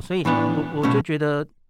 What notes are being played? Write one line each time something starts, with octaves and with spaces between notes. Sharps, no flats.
A2 E3 B3 D4
B2 A3 C#4